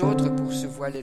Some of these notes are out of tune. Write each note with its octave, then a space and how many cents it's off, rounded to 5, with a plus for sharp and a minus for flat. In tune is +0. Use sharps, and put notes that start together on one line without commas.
D3 +0 C4 +0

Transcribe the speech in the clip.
autres pour se voiler